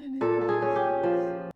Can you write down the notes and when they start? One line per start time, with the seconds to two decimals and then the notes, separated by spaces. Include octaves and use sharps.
0.21 A#2 A4
0.41 A4
0.49 G#4
0.62 C#4
0.76 G4
1.03 F3